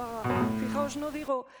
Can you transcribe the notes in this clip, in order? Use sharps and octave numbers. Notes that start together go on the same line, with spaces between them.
B2
F#2
B2
A2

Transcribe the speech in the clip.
haga? Fijaos, no digo